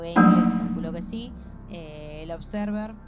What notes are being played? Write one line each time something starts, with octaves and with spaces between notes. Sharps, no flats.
F3 F#3 A3 A#3 D4 D#4